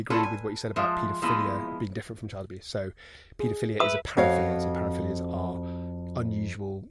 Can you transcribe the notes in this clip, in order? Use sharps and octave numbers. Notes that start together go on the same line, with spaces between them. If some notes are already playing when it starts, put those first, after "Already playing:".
E4 F4 G#4 A4 B4 C#5
G#5
F3 G#3 F4 E5
F3 G#3 A#3 B3 E4 F4
G#4
B4 E5 D#6
F2 F#4 C#5 F5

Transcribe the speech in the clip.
agree with what you said about paedophilia being different from child abuse. So paedophilia is a paraphilia. So paraphilias are unusual